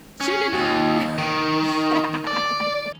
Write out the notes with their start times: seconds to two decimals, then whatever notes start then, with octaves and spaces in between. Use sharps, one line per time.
0.20 C#4
0.53 D#2
1.18 D#3
2.27 D5